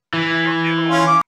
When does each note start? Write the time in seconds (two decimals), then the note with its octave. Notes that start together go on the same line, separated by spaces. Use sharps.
0.14 E3
0.90 C#4 F4
1.07 D6